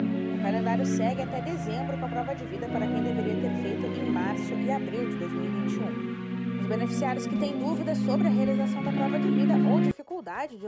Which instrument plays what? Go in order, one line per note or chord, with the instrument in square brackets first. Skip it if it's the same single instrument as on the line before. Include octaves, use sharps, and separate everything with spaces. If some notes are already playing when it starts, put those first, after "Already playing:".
Already playing: [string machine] A#2 F#3 A3 C#4
E5
E2 C#3 E3 F5
G2 D#3 F#3 B3 D#4 F#5
F#5
G#5
C6
C3 F3 G#3 C4
D6
B2 F#3 A#3
D6
B2 G#3 C4
D6
C#6
D3 F3 G#3 C#4 F4
C6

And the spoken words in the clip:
O calendário segue até dezembro com a prova de vida para quem deveria ter feito em março e abril de 2021. Os beneficiários que têm dúvidas sobre a realização da prova de vida ou dificuldade de